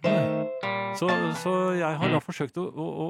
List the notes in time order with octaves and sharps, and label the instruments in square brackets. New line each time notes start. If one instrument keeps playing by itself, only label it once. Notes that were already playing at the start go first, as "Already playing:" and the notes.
[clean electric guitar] D#3 A3 [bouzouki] C5 E5
[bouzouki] A#2 [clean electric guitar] G3
[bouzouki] A#3 D#5 F5 [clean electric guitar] A5
[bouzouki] E3
[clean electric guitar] B2 D3 D#3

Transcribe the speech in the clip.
Nei. Så, så jeg har da forsøkt å, å,